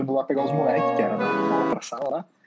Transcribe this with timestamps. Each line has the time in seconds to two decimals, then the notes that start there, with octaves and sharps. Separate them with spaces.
0.35 B2 A#3 C#4
0.77 C#5
1.18 C#3 E3 G3 B3 B4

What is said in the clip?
indo lá pegar os moleques, que era na- numa outra sala lá.